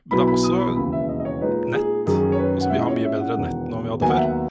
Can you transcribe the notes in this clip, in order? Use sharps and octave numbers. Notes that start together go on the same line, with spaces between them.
B1 B2 F#3 B3 E4 B5
B5
D#6
B5
E1 D#2 C#3 E3 B5
E5
D#5
D#5
C#5
A#2 G#3 D#4 B4
G#4
F#2 D#3 F#3 C#4 G#4
C#5
B4
F#5
A#2 G#3 C#4 E4 E5
D#5
C#5
E5
F#5
E1 E2 D#3
D#2 D#3 F#3 B3 D#4 G#5
F#5
E5
F#5